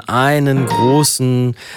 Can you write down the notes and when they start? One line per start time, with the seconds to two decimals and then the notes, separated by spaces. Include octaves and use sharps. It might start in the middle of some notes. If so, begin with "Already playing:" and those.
0.57 F3 G#4 A#4
0.70 D3 A#5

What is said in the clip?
einen großen